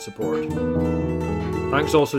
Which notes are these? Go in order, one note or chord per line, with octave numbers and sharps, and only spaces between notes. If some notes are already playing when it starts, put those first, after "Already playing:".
D#3 A#3
A#3
E2
B3
E2 D#4
E2 F#4
G#2 G#4
F#4
E3
F#4
G#4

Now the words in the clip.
support. Thanks also